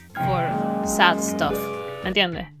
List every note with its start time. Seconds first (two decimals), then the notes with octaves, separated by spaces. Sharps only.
0.15 C3 D#3 F3 G5 F6 G#6
0.48 F#2 A#2 G#3
1.50 G#4 B4 D5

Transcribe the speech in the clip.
for sad stuff. ¿Me entiendes?